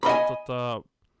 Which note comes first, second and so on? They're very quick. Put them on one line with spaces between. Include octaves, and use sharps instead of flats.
B5 D#5 G#5